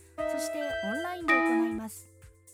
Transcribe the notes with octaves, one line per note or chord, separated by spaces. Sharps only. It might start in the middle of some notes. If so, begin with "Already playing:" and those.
D#4 E5
G6
E4 G#5 D#6 A#6 D7